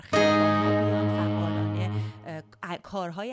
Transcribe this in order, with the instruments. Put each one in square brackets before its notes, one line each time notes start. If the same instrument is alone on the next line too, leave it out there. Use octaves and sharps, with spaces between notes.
[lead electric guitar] G#2 [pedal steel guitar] D#4 [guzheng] G#4 D#5